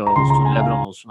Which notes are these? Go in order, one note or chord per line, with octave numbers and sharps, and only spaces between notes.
A#5
C#2 C#3 C6
A#5
G#5
F5